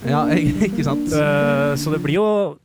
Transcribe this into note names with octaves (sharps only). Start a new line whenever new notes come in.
A#3
D4
E3
G3
A#3
D4
E3
G3
A#3
C#4
D3
F3